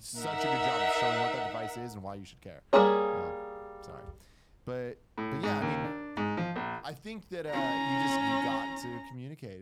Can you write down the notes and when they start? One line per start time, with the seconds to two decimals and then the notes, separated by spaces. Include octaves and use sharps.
0.18 D#4 A#4 E5 F#5
2.73 G3 A#3 D#4 G#4 C#5
5.18 A2
5.43 G#2
5.62 D#2
5.84 D4
6.17 G#2
6.37 F3
6.56 A#1
7.51 C#4 A#5